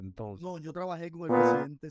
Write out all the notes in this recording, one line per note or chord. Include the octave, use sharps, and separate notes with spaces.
A#2 B3